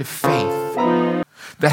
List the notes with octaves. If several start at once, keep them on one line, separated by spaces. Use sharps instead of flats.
C#3 F4 A4 C5
F3 B3 D#4 E5 A#5 B5